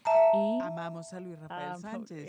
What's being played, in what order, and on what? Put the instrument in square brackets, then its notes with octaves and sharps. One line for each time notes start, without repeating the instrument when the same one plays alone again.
[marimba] E5 A5 A#5